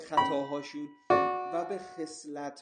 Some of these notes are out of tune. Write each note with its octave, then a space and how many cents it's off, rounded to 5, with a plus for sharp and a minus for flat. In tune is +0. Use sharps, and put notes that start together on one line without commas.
G5 -30 B5 -20
F#4 -20 D5 -5 D6 -25